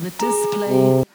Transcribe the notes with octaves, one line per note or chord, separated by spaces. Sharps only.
G#4 A#5
C3